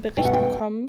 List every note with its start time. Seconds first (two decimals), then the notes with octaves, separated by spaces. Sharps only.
0.17 B2 A3 G5
0.25 F#5
0.34 G5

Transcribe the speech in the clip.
Bericht gekommen